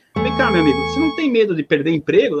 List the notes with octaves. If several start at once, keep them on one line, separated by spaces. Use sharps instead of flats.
E2 A3 G#5 C#6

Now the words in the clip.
Vem cá, meu amigo, você não tem medo de perder emprego?